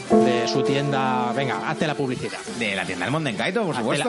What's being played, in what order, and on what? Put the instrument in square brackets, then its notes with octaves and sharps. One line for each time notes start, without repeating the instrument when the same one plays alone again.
[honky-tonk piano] A3 F4